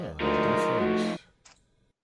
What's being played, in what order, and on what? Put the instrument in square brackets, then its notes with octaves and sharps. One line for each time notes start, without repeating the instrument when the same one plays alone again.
[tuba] D2 [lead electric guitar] F3 D#4 [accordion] G#3 [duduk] A#4
[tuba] A3 [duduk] F#4